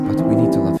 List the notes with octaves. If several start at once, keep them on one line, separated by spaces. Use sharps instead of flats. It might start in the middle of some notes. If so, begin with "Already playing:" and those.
Already playing: D#3 C4
E3
G3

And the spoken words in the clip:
but we need to love